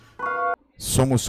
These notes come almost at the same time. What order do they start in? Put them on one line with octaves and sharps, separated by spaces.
B4 C#6 F5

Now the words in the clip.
somos